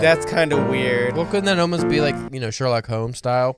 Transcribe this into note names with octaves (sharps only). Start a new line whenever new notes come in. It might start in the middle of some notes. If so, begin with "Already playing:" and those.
Already playing: F2 D3
A4
A4
A2 G3 A#4
A#2 F3 A4
F4